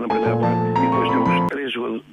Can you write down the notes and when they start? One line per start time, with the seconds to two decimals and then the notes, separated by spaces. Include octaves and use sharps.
0.10 A3 G#5
0.26 A#2
0.43 F3 A5
0.59 A3
0.76 C4 A#5
0.92 A3 C#6
1.09 C4 B5
1.25 F3 B5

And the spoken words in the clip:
na primeira parte e depois temos três,